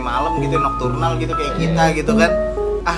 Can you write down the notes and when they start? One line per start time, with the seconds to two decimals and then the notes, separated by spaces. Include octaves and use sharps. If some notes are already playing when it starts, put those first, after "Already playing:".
0.16 A5
0.38 C#3
0.55 D#6
0.84 B2
1.33 E6
1.58 E3
2.08 A3
2.28 D#5
2.57 G#4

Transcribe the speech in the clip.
malam gitu nokturnal gitu kayak Iya. kita gitu kan. Ah,